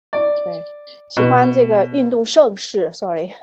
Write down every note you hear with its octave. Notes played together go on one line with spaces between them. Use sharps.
D5
B2